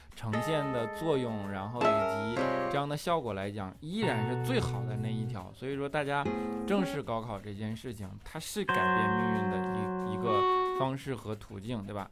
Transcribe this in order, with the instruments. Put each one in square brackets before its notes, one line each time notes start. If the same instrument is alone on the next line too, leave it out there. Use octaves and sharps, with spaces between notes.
[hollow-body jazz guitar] G#3 [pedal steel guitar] A4 D#5
[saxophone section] A#2 G#3 E4 [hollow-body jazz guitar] C#4 G#4 [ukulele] E5 A5
[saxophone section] A#4
[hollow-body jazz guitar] C3 G3 G#3 [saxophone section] C4 G4 C#5 [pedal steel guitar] F4
[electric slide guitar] B2 F#4 A4 A#5
[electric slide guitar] A2 [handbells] B3 C5 [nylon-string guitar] G#4
[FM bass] C#4 [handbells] G5
[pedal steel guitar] F#3 C5
[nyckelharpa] F#4